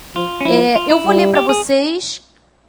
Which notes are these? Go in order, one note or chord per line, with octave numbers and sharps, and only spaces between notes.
F3 F4
C#4
F3 E4
F4
E4
G3
G4
G#4